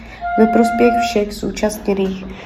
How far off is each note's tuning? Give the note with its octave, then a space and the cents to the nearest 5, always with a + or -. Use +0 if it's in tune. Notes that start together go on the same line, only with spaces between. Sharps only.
F5 +5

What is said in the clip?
ve prospěch všech zúčastněných.